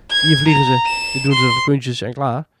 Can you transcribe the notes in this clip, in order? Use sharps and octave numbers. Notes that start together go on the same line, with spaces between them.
G#6
A#5
E7
C6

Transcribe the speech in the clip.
Hier vliegen ze. Dit doen ze voor kunstjes en klaar.